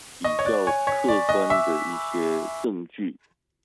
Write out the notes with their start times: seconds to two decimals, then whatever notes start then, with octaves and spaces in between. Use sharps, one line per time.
0.24 D#5 C#6
0.39 C#5
0.45 D5 F#6
0.67 C#5 G#5
0.87 C#5 B6
1.08 D5 C#6
1.29 D#5 F#6
1.50 E5 D6
1.72 G6
1.92 B5
2.13 C7
2.34 D6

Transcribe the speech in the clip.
比较客观的一些证据